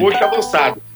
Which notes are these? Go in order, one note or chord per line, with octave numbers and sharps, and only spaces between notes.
B3 F#5
G5
B3
A3 B5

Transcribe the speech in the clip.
posto avançado.